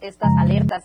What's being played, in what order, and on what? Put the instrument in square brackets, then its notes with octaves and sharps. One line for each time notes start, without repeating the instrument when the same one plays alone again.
[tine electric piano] F#2 C#3 F3 G#3 A#5